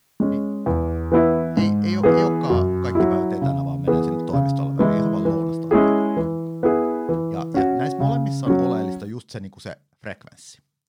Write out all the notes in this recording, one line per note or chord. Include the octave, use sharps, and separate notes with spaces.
G#3 C#4
E2
E3 B3 E4
G#2
E3 B3 G#4
F#2
F#3 E4
C#3
E3 B3 G#4
C#3
E3 G#3 E4
E3
G#3 C#4 E4 G#4
E3
B3 E4 G#4
E3
C#4 F#4
C#3
F#3 C#4